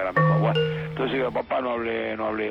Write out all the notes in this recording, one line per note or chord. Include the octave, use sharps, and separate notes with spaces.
D#3
A#4